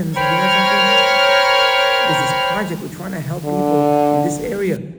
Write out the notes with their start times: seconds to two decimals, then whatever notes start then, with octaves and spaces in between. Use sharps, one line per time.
0.16 A#4 C5 C#5 G5 B5 F6
3.45 D3